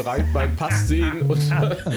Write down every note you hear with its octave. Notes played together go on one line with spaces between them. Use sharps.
D#2
G#2
D2
C#3
D3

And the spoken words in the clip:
Rein, meinen Pass sehen. Und habe